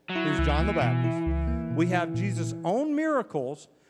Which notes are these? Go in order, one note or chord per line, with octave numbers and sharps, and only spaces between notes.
F#3
E4
C#2 E3
A#3
B2
E4
C#2
A#3
B2
E4
A#2
E4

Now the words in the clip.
who's John the Baptist. We have Jesus' own miracles,